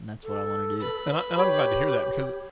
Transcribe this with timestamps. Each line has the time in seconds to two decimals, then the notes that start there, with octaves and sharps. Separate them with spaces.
0.23 A4
0.80 B4
1.36 G4 C#5 B5